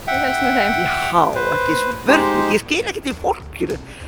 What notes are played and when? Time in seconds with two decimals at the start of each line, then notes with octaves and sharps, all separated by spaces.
0.07 E5 F#5 G5
1.35 B4 C5
2.08 G#3 D#4 G4 C5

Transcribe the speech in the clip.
Þú helst með þeim? Já, ekki spurning. Ég skil ekki til fólkinu.